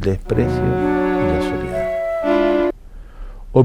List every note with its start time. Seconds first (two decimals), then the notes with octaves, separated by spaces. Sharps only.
0.31 D#2 B2 F#3
0.79 D4 C#5
1.72 E5
2.23 G#3 D4 E4 F4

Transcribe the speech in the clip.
desprecio y la soledad. Hoy